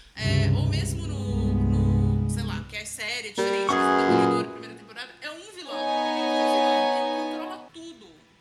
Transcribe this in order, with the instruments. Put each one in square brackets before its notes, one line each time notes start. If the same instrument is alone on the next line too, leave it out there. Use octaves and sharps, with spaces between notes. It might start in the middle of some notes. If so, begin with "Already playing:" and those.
[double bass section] C#2 G2 C3
C2 G2 G#3 B3
[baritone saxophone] G3 [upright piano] A#3
[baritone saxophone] F#2 [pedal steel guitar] G#4 B4 C#6
[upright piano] A#2 F#3 F4
[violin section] B3 D#4 C#5 G#5